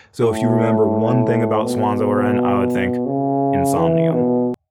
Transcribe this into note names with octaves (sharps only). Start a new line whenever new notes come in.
A2
B2
C#3
E3
B2